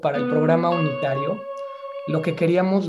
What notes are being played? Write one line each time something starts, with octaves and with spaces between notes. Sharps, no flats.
B3
C#5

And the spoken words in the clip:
para el programa unitario, lo que queríamos